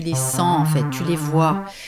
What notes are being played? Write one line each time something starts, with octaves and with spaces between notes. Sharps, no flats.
C3
C3
D#3
D3
C3
D3
D#3
D3
D#3
G3